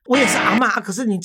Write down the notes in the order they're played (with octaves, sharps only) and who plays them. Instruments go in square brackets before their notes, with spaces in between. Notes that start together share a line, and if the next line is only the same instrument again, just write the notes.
[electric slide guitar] F#3 A3 D#4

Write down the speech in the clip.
我也是阿妈，可是你。